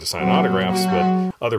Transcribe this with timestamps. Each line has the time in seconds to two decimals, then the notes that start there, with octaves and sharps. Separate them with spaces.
0.20 A#2 F#3 G3 C4 F#4
0.69 F#3 F#4